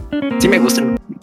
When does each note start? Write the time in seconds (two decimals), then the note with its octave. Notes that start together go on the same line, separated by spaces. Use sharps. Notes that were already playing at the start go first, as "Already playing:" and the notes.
0.13 D4
0.22 C#4
0.31 A#3 C4